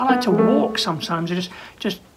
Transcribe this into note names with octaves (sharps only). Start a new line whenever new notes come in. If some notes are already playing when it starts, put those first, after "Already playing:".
B3
G#3
A3